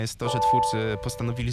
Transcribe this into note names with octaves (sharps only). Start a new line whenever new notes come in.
B4 D5 A5